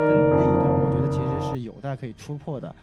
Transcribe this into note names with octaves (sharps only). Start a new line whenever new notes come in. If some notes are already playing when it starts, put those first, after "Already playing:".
Already playing: D#3 A#4 D5
F#1
F2
F#1